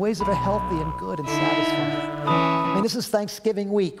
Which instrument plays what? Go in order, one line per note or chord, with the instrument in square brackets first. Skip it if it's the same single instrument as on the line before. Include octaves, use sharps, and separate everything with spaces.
[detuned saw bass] B1 [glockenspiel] B5
[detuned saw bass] D3 [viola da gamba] D#4 E4
[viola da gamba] E3 C#4 [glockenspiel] A5 B5 D#6